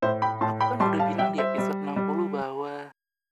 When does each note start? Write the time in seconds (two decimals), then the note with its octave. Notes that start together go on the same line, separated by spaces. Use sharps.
0.02 A2 C5 E5
0.22 G5 B5
0.41 A2 A5 C6
0.61 G5 B5
0.80 G3 A5 C6
0.99 F5 A5
1.18 G3 E5 G5
1.38 C5 E5
1.58 G3
1.96 G3